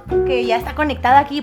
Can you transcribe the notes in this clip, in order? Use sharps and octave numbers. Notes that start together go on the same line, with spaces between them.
F#4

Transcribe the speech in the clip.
que ya está conectado aquí.